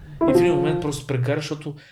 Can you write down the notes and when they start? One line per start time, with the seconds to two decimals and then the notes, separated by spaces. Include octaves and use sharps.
0.21 E4
0.28 C4
0.35 F3